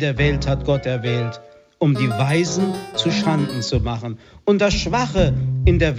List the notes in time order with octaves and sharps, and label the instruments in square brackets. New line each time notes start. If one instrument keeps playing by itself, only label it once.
[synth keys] B1 F#2 C#3
F4 F#5
A4 C#5 D5 F5
[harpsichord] G#3
F5
B5
A#1
F#3
G4
A2
C#2
G3
C3
C#5
[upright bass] D3
C3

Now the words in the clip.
der Welt hat Gott erwählt, um die Weisen zu Schanden zu machen. Und das Schwache in der